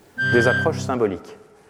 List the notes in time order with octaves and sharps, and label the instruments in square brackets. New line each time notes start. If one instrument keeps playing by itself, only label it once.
[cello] G2 C3 [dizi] G6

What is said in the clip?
des approches symboliques,